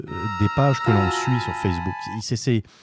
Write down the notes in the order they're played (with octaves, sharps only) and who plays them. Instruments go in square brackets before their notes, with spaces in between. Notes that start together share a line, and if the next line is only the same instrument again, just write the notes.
[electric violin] A#5 [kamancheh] E6 F6
[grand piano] F4 F#4 [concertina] G#5 A5 B5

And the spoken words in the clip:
des pages que l'on suit sur Facebook.